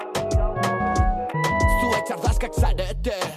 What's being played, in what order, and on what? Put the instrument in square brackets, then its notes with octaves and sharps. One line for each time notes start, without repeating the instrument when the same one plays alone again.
[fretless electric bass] G1 [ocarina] E5
[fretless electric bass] A#2 G3 [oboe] C#5 [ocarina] F5
[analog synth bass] A#1 [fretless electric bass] F2 G#3 [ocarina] F#5
[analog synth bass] D#3 [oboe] B5
[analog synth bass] E2 [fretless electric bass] G2 [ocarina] E5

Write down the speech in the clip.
Zuek txardazkak zarete